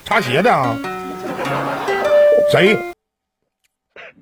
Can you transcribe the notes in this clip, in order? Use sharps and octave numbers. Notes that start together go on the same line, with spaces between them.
G#3
C#4
F#3
C#3
G4
D5
F4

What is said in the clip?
擦鞋的啊？谁？